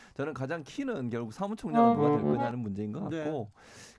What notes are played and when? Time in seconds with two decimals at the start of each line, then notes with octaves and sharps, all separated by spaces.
1.72 A#3
1.93 D3
2.15 D2
2.36 C#4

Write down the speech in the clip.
저는 가장 키는 결국 사무총장을 누가 될 거냐는 문제인 것 같고, 네.